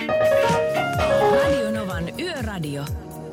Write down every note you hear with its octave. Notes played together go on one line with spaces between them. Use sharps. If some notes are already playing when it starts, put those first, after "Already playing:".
D#5
D#5
C#5
A#4
D#5
F5
D#5
C#5
G#4
C#5
C#5